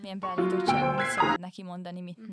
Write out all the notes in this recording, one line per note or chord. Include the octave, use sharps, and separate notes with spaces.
C#6
F#3 F4
D2 B2 G5 E6 D7
C5
E6 F#6 G#6 B6 C7
F1 A#5 D#6